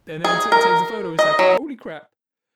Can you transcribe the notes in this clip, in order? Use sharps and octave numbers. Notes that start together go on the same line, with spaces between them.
G#4
A#4
D#5
F#3